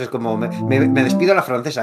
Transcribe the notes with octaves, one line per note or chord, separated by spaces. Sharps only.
F3
A3
A2
C4
E4
G3